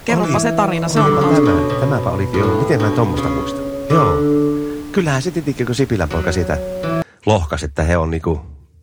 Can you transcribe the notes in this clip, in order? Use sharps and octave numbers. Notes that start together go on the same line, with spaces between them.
E3
D3
C#3
B2
B2
A2
G2
B2
C#3
D3
F#3
E3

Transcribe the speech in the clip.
Kerropa Oli- se tarina, se on hauska. tämä. Tämäpä olikin, joo. Miten mä en tuommoista muistanut? Joo. Kyllähän se tietenkin, kun Sipilän poika siitä lohkas, että he on niinku